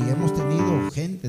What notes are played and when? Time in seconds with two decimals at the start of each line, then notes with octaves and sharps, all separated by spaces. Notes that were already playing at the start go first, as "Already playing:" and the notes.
0.01 D3
0.20 G3
0.39 D4
0.59 G2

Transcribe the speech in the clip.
y hemos tenido gente